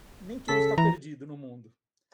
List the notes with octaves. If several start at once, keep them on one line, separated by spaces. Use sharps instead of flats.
C#3 A4 B6
E3 A#5